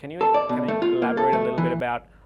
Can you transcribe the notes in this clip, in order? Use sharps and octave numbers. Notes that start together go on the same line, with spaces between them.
A4
D5
B2
A3
F4
A#3
A4
A3
E3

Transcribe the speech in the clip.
Can you can you elaborate a little bit about